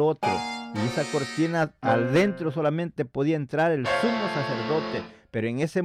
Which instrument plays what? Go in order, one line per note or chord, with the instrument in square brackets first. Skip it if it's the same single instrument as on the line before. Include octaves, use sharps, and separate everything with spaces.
[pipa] D#3 D5 F#5 [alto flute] A#3 [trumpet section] F5 [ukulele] G#5
[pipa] F3 F#3 [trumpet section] D#4 G4 A4
[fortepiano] C3 C5
[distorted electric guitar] F3 A3 [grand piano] C5 C#5 F5